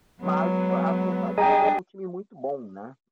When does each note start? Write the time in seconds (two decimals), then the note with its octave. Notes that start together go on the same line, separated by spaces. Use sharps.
0.20 F#3 G#3 B3
1.38 G3 D4 G#4 D#5 G5 A#5